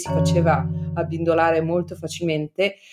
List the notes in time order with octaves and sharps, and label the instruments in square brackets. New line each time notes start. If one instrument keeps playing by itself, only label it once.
[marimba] F#2 D3 E3 C#4 C#5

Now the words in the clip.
si faceva abbindolare molto facilmente,